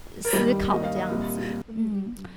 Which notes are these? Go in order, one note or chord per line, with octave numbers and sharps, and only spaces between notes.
A#4
G2 D#3 G3 G4
D#2 D#3 G3 D#5
F5
D#5
C2 A#2 G3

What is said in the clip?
思考这样子，嗯，